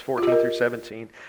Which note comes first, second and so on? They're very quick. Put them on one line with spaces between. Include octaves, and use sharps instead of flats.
F4 G4 D#5 A#4